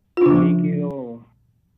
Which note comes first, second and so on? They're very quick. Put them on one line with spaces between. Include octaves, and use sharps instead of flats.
F4 D4 C#3 F3